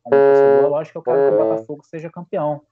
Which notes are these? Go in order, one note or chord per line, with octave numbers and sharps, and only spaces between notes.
C#3
B2
C#3
G#2
A2